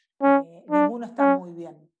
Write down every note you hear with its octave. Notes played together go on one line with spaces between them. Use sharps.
C#4
D4
C#4